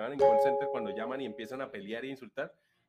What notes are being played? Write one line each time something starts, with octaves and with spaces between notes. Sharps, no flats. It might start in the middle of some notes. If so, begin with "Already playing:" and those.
G#4 C#5 G#5